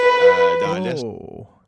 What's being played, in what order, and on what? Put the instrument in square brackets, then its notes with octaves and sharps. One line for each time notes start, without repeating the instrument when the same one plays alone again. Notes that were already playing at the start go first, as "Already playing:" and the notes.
Already playing: [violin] B4